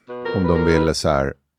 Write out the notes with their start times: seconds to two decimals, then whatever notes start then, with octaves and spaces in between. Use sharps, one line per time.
0.09 B2
0.23 F2 A#4
0.38 F2 B4
0.53 F2 A#4
0.67 D#3
0.73 B4